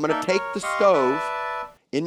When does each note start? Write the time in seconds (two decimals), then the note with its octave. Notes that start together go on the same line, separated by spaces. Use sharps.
0.09 A#3 D#4 A4 A#4 D5 E5
0.28 A#4 C#5
0.63 G4 D#5 F5 C6 C#6
0.93 B4 D5 E5 A5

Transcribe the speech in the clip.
going to take the stove in